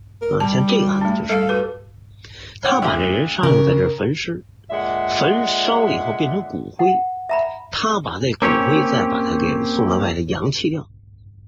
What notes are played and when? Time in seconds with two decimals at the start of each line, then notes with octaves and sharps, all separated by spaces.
0.22 A#4
0.40 G3 A5
0.70 F#4
1.01 A3 D4
1.29 G3 A4 F5
1.49 F#4 G4 B4
2.64 C#5 F#5 G5
2.82 D2 D3 E5
3.43 C#3 A#4
4.70 A#2 D3 G#3 E5 F#5
6.79 F#5
7.29 E5 A#5 B5
8.42 A#3 C4 C#4 G4 C#5